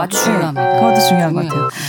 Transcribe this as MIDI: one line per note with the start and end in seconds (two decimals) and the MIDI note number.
0.12 0.39 41
0.12 0.39 44
0.12 0.39 47
0.12 0.39 56
0.12 0.39 62
0.12 0.39 70
0.55 1.24 54
0.55 1.24 79
1.49 1.65 36
1.49 1.65 84
1.49 1.65 88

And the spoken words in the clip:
아주 중요합니다. 네, 그것도 네, 중요한 것 중요해요. 같아요.